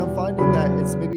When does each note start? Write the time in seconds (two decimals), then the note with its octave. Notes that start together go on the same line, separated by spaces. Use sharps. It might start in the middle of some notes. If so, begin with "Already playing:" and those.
Already playing: E2 B2 G3
0.38 E2 C#3 F#3 B5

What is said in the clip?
I'm finding that it's maybe